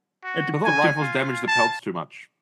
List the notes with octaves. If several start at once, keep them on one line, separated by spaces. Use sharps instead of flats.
F#4
G#5
F4
A5